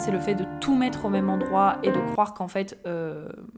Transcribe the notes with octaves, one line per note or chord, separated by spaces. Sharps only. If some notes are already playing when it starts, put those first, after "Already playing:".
Already playing: D#2 D3 F4
D4
D2 D3 D4
D4
C4
D4
C4
C4
C3 D#3 A#3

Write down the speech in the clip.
C'est le fait de tout mettre au même endroit et de croire qu'en fait, euh,